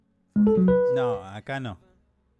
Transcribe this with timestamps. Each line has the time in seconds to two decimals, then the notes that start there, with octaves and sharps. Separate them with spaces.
0.36 G#3
0.47 A4
0.57 F#3
0.68 B4